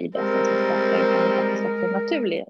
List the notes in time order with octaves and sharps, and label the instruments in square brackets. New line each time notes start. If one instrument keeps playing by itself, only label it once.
[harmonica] G3 C4 [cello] G#3 [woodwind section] A#4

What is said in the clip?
IBS som späkar utan det är faktiskt också en naturlig